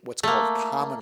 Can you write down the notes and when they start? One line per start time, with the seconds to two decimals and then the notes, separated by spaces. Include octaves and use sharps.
0.23 A3 A#3